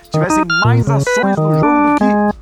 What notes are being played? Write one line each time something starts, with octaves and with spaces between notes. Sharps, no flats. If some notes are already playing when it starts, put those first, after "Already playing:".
D#3
D#4
F6
A#2
C#3
B4
G3
D#3
D4
G#3